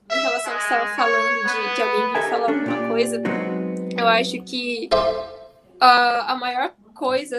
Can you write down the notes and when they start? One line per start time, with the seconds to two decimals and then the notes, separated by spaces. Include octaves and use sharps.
0.10 E5
0.45 G#3
0.98 C#5
1.46 B3
2.15 G4 A4 A#4 E5 G#5
2.48 C#4 D4
2.66 A#2 G4 D5
3.25 F#3 G#3 B3 C4 D#4 F#4
4.92 A4 C5 E5 C6 D6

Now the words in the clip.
em relação ao que você estava falando de, de alguém vir falar alguma coisa, eu acho que a, a maior coisa